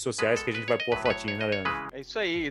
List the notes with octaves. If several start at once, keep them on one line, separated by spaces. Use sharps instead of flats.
B2 G#3 B4
A4
B4
C#5
D#5
A2 F#3 B4
B4
C#5
C#5
D#5
C#5
C#3 E3 G#3 B4